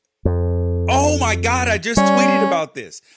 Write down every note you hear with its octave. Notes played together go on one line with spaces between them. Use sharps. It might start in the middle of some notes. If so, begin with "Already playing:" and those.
F2
G3 C#4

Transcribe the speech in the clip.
Oh my God, I just tweeted about this.